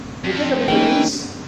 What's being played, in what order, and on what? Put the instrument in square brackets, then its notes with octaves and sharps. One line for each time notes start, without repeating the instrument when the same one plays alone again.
[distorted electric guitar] F2
[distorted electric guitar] E3 [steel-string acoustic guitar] A#3 C#4 D#4 [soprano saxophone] G5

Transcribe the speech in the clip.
O que, que a Bíblia diz?